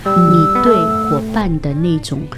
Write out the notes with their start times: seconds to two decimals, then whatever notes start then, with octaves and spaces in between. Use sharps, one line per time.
0.06 G3 E6
0.55 B3
0.66 A3